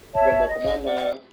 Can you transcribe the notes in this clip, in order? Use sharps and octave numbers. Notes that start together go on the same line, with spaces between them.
C#5 E5 A5
D#5
D5 F#5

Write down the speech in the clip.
gue mau ke mana